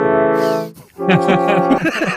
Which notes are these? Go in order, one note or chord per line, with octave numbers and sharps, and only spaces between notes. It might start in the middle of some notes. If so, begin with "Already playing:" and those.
Already playing: C#3 E3 A3
F3 C#4 G4